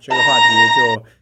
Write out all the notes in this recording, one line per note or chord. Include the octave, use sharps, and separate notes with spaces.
A#5